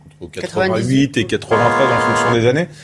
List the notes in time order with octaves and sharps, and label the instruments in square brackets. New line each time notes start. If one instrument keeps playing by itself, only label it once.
[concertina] G#3 A#3 B3 F4 C#5 F5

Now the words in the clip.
entre 88 et 93 en fonction des années.